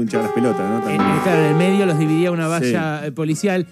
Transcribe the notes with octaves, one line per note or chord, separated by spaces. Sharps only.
G4 G#4
B1 G2 E6
G#4 A#4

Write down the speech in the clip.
hinchada las pelotas, ¿no? También. Eh, eh, claro, en el medio los dividía una valla policial.